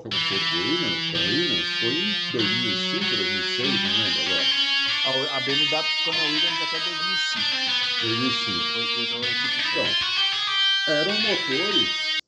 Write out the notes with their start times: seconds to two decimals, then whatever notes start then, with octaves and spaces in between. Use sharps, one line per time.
0.12 E3
0.32 E3
1.16 F3
2.40 F#3
3.02 F#3
3.64 G3
3.84 G#3
4.05 C4
4.26 C#4
4.39 C4
4.51 C#4
4.88 D4
5.50 D#4
6.13 F4
6.25 E4
6.35 D#4
6.48 E4
6.75 D#4
7.37 D4
7.52 C4
7.68 B3
7.83 B3
7.98 A#3
9.23 B3
9.44 D4
9.59 D#4
9.65 E4
9.85 F4
10.02 F#4
10.17 G4
10.32 G#4
10.47 G4
11.10 F#4
11.20 F4
11.30 E4
11.51 D#4
11.71 D#4